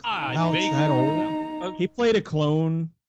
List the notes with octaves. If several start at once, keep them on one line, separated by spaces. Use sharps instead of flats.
D#4 A#5